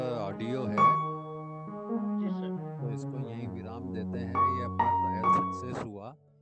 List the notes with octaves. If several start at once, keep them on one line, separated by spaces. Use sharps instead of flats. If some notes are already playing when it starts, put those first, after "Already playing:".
Already playing: D#3
G#3
D#3 C#6
G#3
A#3
G#3
F#3
D#3
C#3
C#3
C#3
A#2
F#2
C#6
A#5
F#2 C#6